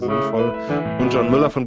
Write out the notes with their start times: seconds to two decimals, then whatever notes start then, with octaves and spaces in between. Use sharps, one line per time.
0.02 B2
0.08 C#3 E4
0.23 A3
0.39 B4
0.54 E5
0.69 D3 E3
0.85 A2
0.99 B2 B3
1.16 E4
1.31 A3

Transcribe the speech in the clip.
sinnvoll. Und John Müller von